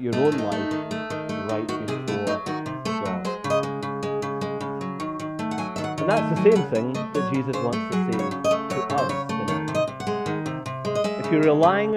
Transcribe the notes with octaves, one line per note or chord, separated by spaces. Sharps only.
A3 D#4
C#4
D#3
D#4
A3
D#3
A3
D#3
A3
D#3
D#3 F#4
C3 G#4
A3 E4
F#3 D#4
D#3 F#4
C3
A3 A4
F#3
G#3 C5
C#3
D#5
G#3
C#3
G#3
C#3
G#3
C#3
F#3
D#3
D#3
A3
F#5
F#3 G#5
D#3 E5
F#5
D#3
G#5
A3
F#3 G#5
E5
C#3 F#5
C#3 E5
A3 D#5
F#3 C#5
C#3
C#3 C5
A3
F#3 G#4
C#3
C#5
C#3
D#5
A3
F#3 C#5
C#3
C5
C#3 C#5
A3
D#3 C#5
C3
D#5
C3
F#5
G#3
D#3
C3
C3
G#3
D#5
G#3 E5
C#3
G#3
C#3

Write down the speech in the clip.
your own life right before God. And that's the same thing that Jesus wants to say to us tonight. If you're relying